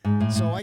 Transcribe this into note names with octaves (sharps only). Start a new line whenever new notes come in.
G#2
A2
A2